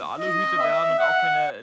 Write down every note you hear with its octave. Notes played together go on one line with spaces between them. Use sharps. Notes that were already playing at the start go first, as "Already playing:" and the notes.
D#5
E5
F#5